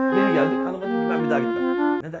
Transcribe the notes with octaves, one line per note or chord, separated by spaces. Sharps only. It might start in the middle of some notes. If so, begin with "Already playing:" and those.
Already playing: C4
G#4
A#3 G4
F4
C4
D4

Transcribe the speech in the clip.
Geri geldik. Hanıma dedim ki ben bir daha gitmem. Neden?